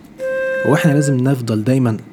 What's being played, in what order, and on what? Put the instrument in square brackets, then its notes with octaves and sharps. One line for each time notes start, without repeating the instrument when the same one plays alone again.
[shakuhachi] C5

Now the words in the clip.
هو إحنا لازم نفضل دايما